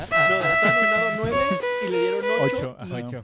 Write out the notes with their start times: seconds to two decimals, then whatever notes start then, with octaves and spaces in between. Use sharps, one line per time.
0.12 E5
0.42 E5
1.32 C#5
1.62 B4
1.92 A#4
2.22 B4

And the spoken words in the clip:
No, estaba nominado a nueve y le dieron ocho. Ocho, y ajá.